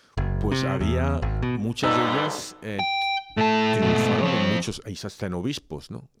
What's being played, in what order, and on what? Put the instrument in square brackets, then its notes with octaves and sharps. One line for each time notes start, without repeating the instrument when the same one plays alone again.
[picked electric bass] F#1
C3
E2
G#1
B2
[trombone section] B1 G#2 D3 [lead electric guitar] G3 B4 [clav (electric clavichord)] D#4 [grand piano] E6
[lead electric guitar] G5
[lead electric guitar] A2 A5 [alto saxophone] A3
[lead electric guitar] G#2 B2
[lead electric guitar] F2 C4 [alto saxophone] C#5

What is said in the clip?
pues había muchas de ellas eh, triunfaron en muchos, hasta en obispos, ¿no?